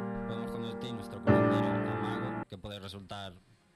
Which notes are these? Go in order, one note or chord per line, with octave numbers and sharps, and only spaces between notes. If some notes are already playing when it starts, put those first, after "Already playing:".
Already playing: A#2 G3 A#3
A#1 A2 G3 D4